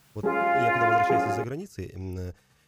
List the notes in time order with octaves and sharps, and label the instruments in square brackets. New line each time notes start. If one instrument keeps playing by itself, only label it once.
[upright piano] G#3 C#4 G#4 [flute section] F4
[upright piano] G#3 C#4 G#4